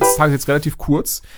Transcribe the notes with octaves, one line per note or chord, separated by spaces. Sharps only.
G4 B4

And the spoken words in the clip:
des Tages jetzt relativ kurz.